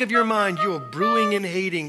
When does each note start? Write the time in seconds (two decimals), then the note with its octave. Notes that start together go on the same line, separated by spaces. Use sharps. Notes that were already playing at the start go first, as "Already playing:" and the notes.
0.15 E5
0.37 D#5
0.59 D#5
1.02 D5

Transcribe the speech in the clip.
of your mind, you're brewing and hating.